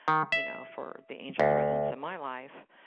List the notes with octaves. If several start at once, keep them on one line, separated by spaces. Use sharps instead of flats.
D#3
E5
D2